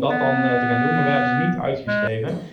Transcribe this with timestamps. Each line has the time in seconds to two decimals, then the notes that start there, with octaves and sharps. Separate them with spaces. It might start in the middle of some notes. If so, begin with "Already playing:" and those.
0.10 B3
1.87 G#3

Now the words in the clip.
dat dan uh, te gaan doen. Maar we hebben ze niet uitgeschreven.